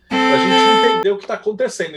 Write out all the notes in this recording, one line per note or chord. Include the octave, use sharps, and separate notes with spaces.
C4 A4
A4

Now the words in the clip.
para a gente entender o que está acontecendo.